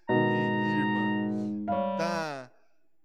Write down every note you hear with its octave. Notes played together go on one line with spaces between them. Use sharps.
G#2 B2 D#3 A#5
G3 C#5 F5